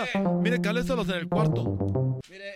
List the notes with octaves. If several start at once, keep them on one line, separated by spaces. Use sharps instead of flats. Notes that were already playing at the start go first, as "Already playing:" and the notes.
G3
F3
F3
D#3
A#2
G2
G2
C3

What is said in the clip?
mire. Mire, cáleselos en el cuarto. Mire.